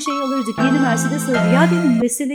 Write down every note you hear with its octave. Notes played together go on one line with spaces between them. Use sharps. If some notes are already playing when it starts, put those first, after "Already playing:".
C#6 E6
E3 A3 C4 E6 G6
F3 D#5 E5 F6 C7